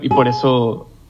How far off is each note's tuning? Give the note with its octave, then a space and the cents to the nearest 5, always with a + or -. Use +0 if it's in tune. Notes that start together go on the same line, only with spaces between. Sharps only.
G#4 +35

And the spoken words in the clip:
Y por eso